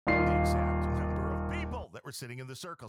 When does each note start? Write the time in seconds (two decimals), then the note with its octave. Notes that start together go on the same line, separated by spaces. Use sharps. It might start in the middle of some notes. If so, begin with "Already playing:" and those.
0.07 D#1 D#2 F4 D#5 C7